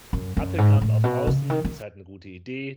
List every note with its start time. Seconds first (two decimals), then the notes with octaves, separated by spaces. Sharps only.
0.13 F#2
0.37 F#2
0.58 G#2
0.81 A2
1.04 B2
1.27 C#3
1.50 D#3
1.65 D#3